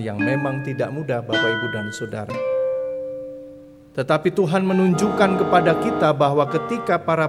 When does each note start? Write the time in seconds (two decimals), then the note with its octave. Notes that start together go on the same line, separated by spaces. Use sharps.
0.19 D4 G#6 D#7
1.33 E4 F#6 B6 G7
2.30 D4 C5
4.68 G5 A5
4.92 D2 G#2 D#3 B3 G#4 F5
6.46 A#3 G4 F5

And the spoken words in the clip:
yang memang tidak mudah Bapak Ibu dan Saudara. Tetapi Tuhan menunjukkan kepada kita bahwa ketika para